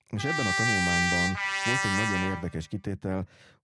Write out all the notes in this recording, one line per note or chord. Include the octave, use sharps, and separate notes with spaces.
G4
G3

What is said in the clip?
És ebben a tanulmányban volt egy nagyon érdekes kitétel,